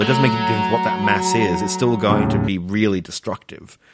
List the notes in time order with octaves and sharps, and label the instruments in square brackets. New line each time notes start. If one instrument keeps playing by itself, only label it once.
[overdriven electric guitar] F#3 [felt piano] A3 [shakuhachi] A#5
[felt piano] D#2 A2 C#3